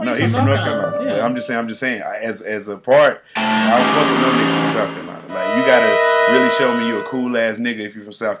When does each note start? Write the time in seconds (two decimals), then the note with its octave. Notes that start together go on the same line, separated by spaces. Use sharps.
0.19 A2
0.37 G#2
0.52 F#6
0.67 D5
0.84 D5
3.37 A3 G5 A5
3.78 E3 A3 C#4 D#4 G4 G#4
5.33 A#4 B4 D#5 E5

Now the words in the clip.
I No, he he's from North Carolina. Yeah. But I'm just saying, I'm just saying, as as a part, and I don't fuck with no nigga from South Carolina. Like you gotta really show me you a cool ass nigga if you're from South